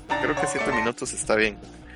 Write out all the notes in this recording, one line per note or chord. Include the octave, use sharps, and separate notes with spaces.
C#2 D4 A#5 A6
C#5 F#5 C6
A3 D5 C#7
A5 C6 A#6